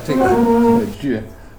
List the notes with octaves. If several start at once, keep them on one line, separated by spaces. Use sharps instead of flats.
C4
F#4
A#3
A#3